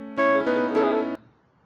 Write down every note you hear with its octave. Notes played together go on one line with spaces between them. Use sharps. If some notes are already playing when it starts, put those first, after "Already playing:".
Already playing: A3 C#4
C#4 E4 C#5
C#4
B3 D#4 B4
C#4 E4 A4
G#4
A4